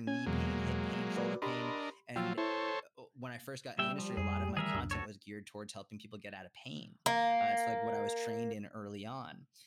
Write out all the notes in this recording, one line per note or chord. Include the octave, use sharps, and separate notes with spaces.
C#4 G#5
E2 B2 F#3 G#3 A#3
F#4 B4 D5
D4 G4 A#4 D#5 B5 C6
F3 F#3 F4 G5 E6 A6
E4 A4 C5 C#5
C#3 G3 E5 G5
F3
F2 G#4
D#3 E3 A3 G#4 A#4 E5
C#2 F#2 D4
F#4 A4 C#5
A#3